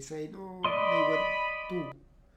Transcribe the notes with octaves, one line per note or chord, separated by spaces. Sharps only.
D5 D#5 B5 C6